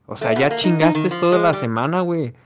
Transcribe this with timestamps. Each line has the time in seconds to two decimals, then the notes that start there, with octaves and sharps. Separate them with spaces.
0.21 A3
0.36 B2
0.51 A#3
0.64 D#4
0.81 D#4
0.95 D#3
1.11 F3
1.32 G#3
1.53 G3